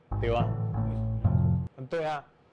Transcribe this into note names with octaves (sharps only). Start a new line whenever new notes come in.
G#1
A2 D3 E3
A1 A2
F2 A2 C3 F3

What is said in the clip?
对啊。为什么要做？嗯，对啊，